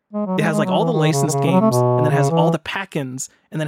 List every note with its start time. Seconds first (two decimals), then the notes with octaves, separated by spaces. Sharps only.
0.13 G#3
0.26 F#3
0.39 G#3
0.52 G#3
0.65 F#3
0.79 E3
0.92 D#3
1.12 C#3
1.28 D#3
1.32 C#3
1.47 E3
1.51 F#3
1.61 A3
1.71 B2
2.10 C#3
2.30 E3